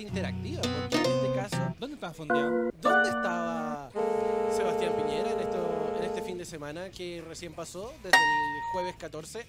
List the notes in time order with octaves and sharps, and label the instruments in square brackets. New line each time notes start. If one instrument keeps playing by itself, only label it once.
[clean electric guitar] B1 F#2 F#3
[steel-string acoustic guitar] B3 C4
[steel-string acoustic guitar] B3 D#4 F4 [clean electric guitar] D4 C5
[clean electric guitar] C3 B3 [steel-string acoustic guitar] C5
[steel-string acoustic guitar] C3 [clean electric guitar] E3 F#3
[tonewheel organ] A#3 F4 B4
[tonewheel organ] A#3 [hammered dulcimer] D5 F#5
[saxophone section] G#3 A#3 A4
[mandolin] A#5